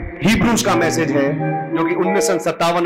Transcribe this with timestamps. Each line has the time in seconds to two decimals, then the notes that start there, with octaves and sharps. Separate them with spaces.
0.21 C#3
0.30 B2
0.39 A#2 D#4
0.61 B2
0.71 G4 C#5 G5
0.83 B2
1.05 C#3 D#4
1.27 D#3
1.37 G4 C#5 G5
1.70 E4
2.03 A#4 E5 G#5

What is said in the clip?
हिब्रूज का मैसेज है, जो कि उन्नीस सौ सत्तावन